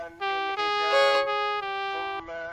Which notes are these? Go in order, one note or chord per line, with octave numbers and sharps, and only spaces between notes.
G4
G#4
C#5
G#4
G4